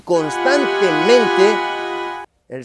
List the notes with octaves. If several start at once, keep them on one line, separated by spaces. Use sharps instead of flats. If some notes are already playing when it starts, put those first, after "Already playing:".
F4 G4 D#5 F#5 G#5 B5